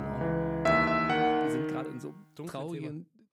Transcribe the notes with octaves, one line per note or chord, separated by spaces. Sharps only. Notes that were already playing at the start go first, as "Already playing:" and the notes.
Already playing: C#2
E3
D#2 E5
E5
D#3 F#5